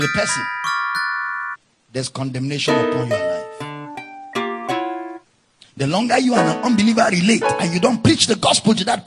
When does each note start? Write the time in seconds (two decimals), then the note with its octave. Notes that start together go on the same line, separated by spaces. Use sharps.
0.01 D#6 F6 G6 A6 B6 D7
0.29 B5 G#6 A#6
0.64 C#6 D6 F6 A6
0.95 F#6 A6
2.68 B3 D#4 E4 A4 A#4
3.11 A4 D#5
3.60 D3
3.97 G5
4.35 A#3 F4 G4
4.69 E4 F4 C#5 F#5
6.35 A3 B3 D#4 A4 C#5 F#5
7.41 A4 B4 C#5 G#5